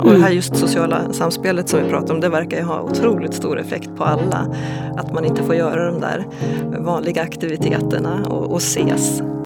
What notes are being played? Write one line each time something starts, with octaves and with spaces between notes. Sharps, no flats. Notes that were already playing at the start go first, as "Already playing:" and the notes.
Already playing: F1 F2 C#3 F3
C#2 C#3 A#3 C#4 G#4
G#2 F3 C#4 A#4
G#2 F3 C#4
F1 D#2 D#3
C#2 C#3 A#3
D#2 C#3 A#3
F1 D#2 D#3 G#3
C#2 C#3 G#3 D#4 G#4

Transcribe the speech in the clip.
Och det här mm. just sociala samspelet som vi pratar om, det verkar ju ha otroligt stor effekt på alla. Att man inte får göra de där vanliga aktiviteterna och, och ses.